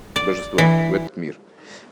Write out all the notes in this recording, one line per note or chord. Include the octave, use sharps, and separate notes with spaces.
D5
E3